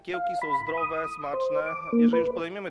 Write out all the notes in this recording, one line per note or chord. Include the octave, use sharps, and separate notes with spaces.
F5
B5
D#6
C5
D6
A#3
B4